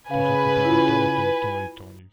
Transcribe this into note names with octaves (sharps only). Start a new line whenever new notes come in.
C#3 B4 F5 G#5
E4 F4